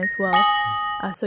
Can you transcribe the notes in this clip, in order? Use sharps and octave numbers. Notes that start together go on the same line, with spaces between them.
A#6
G#5 D#6 A#6 F#7